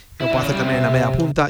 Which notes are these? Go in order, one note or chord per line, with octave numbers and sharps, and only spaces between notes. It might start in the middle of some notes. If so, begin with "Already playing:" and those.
E4
D3
C#3
G3
C3